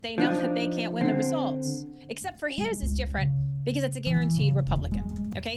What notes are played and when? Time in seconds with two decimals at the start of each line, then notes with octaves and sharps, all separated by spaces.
0.18 F3 D4 D#4
1.01 D3 C4
2.58 G#3
2.82 C#2
3.18 C#3
4.07 E3
4.37 C#3
4.67 E1
4.92 G#3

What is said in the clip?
they know that they can't win the results? Except for his is different because it's a guaranteed Republican. Okay,